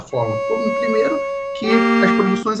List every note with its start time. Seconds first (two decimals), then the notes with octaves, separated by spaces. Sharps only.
0.15 C#5
1.65 A#3 G4